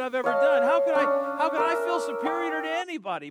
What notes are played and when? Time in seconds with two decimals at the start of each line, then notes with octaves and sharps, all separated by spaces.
0.24 C#5 D#5 F5 A5
0.95 C#4 D4
1.58 A#4 E5
2.25 G5 D6